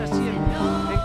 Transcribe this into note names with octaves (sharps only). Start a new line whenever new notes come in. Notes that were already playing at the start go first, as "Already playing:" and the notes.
Already playing: D3
G2
D#3
G2